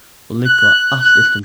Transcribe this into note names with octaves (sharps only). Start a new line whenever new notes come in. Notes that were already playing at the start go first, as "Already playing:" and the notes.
F#6
F#6